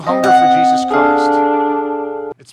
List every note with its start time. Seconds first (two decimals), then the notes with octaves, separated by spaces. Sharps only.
0.07 C4 D#5
0.24 F#5
0.91 D4 G#4 A4 F5